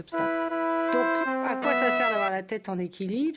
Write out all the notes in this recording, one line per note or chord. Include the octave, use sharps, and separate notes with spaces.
E4 B4
E4 B4
C5
C4
B3 E5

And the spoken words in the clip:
obstacles. Donc à quoi ça sert d'avoir la tête en équilibre?